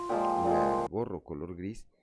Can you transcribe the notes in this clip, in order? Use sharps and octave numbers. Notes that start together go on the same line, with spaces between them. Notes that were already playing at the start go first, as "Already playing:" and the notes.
Already playing: F4
A#2 F3 G#3 G4
A#2 F3 G#3